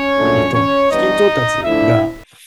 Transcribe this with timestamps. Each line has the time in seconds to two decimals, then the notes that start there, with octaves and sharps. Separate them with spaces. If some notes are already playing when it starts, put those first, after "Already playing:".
Already playing: C#4 C#5
0.17 A#2 F#3 A3 D4
0.53 C#4 C#5
0.90 E3 G3 B3 D4 D#4 D#5
1.63 D3 F3 A3 D4 E4 E5